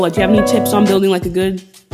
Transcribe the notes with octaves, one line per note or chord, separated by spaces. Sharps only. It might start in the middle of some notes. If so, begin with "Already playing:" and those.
Already playing: B4
B3 E5
D5
C#5
D5